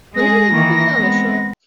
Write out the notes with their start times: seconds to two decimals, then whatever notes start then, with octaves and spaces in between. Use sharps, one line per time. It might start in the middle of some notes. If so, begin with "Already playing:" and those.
0.15 G#3 G#4 A#6
0.51 D#3 E3 A#3
0.96 G#3 B3 C4